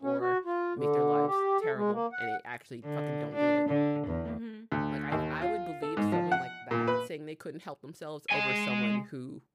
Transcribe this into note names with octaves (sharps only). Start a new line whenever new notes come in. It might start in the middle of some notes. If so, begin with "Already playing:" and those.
C#4
F#4
F4
D3
G4
A4
G#3
A#3
F#5
D3
D4
D3
E2
D2
D#2
F4
A4
G#2
F3
F#5
A#2
B4
G#3 G#5